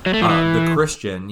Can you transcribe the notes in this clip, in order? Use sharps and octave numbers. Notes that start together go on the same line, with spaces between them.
F#3
A3
F3
E3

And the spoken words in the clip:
uh, the Christian.